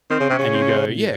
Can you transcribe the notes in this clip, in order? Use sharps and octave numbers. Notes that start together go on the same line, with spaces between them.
D#3 C4
C#3
C3 C#4
C#3
C4
C#4
C4